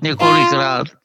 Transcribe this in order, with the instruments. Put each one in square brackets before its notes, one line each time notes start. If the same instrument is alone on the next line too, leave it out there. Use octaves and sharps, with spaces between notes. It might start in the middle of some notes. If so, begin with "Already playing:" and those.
[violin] F4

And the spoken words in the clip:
několikrát.